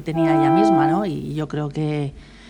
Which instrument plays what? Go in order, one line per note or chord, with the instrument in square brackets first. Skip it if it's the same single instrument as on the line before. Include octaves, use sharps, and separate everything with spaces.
[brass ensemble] E4 G5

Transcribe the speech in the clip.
tenía ella misma, ¿no? Y yo creo que,